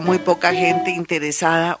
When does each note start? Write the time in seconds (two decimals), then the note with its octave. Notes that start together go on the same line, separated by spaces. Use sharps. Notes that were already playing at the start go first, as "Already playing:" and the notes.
0.06 D4
0.11 E4
0.50 F#4
0.70 E4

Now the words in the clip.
muy poca gente interesada